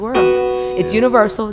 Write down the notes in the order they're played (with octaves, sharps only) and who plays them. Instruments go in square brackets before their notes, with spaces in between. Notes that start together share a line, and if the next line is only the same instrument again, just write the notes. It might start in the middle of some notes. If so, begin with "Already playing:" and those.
[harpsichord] B3 F#4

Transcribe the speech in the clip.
world. It's universal.